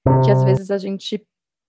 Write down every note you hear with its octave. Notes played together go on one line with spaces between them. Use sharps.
C3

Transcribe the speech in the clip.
que às vezes a gente